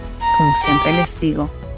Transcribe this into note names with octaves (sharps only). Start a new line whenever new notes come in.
A#5
G4 G5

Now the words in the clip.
Como siempre les digo,